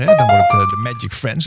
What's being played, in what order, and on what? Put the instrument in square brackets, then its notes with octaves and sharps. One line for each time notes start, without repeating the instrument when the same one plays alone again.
[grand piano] D#5
G#5
F5
F5
D6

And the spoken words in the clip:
Hè? Dan wordt het eh, de Magic Friends.